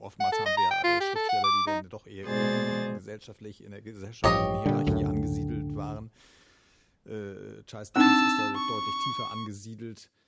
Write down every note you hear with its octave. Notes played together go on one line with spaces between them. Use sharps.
F#5
A4
D#5
A#5
G5
F4
G4
A4
F#5
D6
D#4
B2 G#3 G#4 C5 D5 A6
A1 G2 F3 G4 C#5 D#5
A#2 D3 G3
C#2 F#2 A2
C4 D4 D#4 A5 E6
C#6